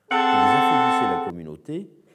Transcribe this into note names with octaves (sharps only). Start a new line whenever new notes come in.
C4 G#4 A4 F#5 A5